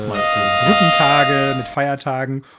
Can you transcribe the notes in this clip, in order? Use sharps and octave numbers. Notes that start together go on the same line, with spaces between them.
D#5 F5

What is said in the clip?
so, äh, Brückentage ja. mit Feiertagen.